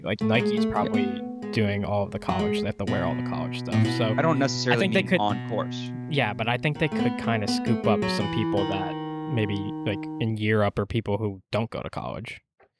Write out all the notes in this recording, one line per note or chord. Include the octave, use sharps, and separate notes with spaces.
A3
F#3
G#3
A3
A3
B3
G#3
F#3
G#3
B2
A2
B2
B2
D#3
A3
B3
A3
B3
A3
G#3
F#3
E3
D#3